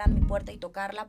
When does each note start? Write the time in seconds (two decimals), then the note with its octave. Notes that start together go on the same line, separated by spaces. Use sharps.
0.06 B3
0.11 F#3
0.17 A#3
0.22 D#4